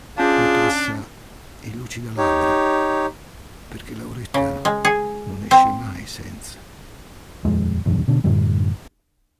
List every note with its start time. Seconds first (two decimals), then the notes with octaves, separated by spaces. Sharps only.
0.18 C#4 D4 F4 G#4 A5
2.18 D#4 G4 C#5
4.34 C#3
4.65 G#3
4.85 G#4
5.51 C4
7.45 D#1 F2 G#3
7.86 F#1 B1 E2 G2
8.08 B2 D3
8.24 F#2 A2 D3 G3